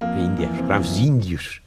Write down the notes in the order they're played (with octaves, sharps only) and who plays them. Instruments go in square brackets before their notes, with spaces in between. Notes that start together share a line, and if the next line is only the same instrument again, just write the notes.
[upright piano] F2 A#3
F2
E3
C3 C4
F2